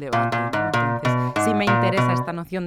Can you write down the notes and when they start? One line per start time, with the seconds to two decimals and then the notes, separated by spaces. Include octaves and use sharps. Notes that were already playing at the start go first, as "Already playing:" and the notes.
0.13 A#2
0.32 A#2
0.53 G#2
0.74 A#2
1.05 B2
1.36 G#2
1.67 A#2
1.97 B2